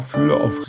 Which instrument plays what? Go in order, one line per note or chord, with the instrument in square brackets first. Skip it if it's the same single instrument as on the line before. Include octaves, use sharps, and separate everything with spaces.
[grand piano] D3 D5